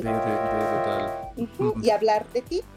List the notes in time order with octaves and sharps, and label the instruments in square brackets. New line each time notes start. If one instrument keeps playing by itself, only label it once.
[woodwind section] F4 A#4 C#5 D#5 E5 G5